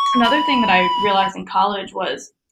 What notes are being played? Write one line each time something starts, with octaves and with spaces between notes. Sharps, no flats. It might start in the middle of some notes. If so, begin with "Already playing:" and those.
Already playing: C#6
B5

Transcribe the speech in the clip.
Another thing that I realized in college was